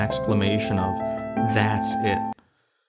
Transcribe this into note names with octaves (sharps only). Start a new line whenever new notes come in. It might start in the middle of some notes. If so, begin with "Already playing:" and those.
Already playing: D2 C3 G3 C4 E5 G5
C5
A2 A3 C4 A4
E5
G5
A5
G5
E5
E5
A2 A3 C4 G5
G5
A5
G5
G5
G5
A5